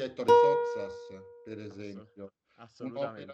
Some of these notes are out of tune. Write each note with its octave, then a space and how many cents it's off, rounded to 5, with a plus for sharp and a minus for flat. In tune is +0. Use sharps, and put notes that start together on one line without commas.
A#4 +40